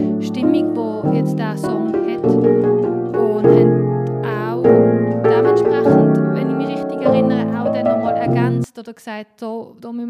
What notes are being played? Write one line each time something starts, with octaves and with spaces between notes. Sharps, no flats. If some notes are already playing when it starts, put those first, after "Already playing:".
Already playing: A2 F#3 A3 D4
D#4 F4
D#3 G3 C4
E4 F#4
F4 G4
B2 F#3 A#3 D4 G4 A4
G#4 A#4
F#4 G#4
F4 G4
F#4 G#4
C3 F3 A3 D4 G#4 A#4
A#2 F3 A3 C4 G#4 A#4
G4 A4
F#4 G#4
G4 A4
D#3 F#3 A3 C#4
A2 E3 A3 C4 C5 D5
C#5 D#5
D5 E5
D#5 F5
C3 F3 A#3